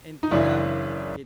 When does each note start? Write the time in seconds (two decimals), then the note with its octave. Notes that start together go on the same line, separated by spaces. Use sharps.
0.23 D#4
0.31 F#1 F#2 C#3 E3 D4 E4